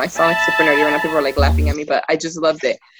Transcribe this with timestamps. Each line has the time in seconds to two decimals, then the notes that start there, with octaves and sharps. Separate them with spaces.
0.18 E5 A5 B5
1.38 D#2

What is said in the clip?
I sound like super nerdy right now. People are like laughing at me, but I just loved it.